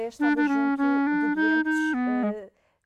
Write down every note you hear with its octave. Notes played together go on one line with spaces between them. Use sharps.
D4
D4
C#4
C#4
D4
D#4
D#4
B3
G#3